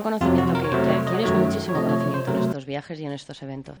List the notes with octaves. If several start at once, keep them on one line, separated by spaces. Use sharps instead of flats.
F2 C3 F#3 F4
F#4
A#4
C#5
C3 F#3 A3 C5
C#5
D#5
F#2 D#3 F#3 A3 C#5
C#5
C3 F3 A3 D#5
C#5
C#5
C5
C3 F#3 A3 A#4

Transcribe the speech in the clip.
no- conocimiento, que, que adquieres muchísimo conocimiento en estos viajes y en estos eventos.